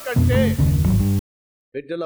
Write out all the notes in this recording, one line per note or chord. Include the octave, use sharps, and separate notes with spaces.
F2 B2 B3
F#1 B2 A3
F#1 D#2 C#3
G#1 D#2 F#3
G2